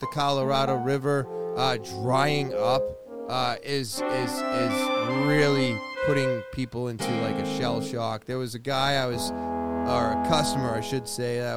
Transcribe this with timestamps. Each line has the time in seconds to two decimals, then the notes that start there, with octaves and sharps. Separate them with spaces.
0.02 C6
0.41 A3
0.67 F#5
1.19 F3 G4 A4
1.79 F3 C4 F#4
2.48 D#3 G#3 G#4 C5
3.06 E2 A#3 C#4 D#4 A#4
3.96 C4 D4 F#4
4.37 C4 D4 E5
4.70 D6
5.09 C6
5.96 B4 C5
6.99 D#3 G#3 A#3 C4 A4 G5
9.09 E2 G#3